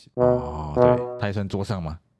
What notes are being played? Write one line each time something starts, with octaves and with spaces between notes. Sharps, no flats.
B2
B2